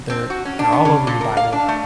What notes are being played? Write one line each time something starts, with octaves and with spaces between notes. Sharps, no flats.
C4
F#4
C#4
D4
B3
C#3
A#2
A#4
F5
D4
A3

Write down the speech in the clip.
They're they're all over your Bible.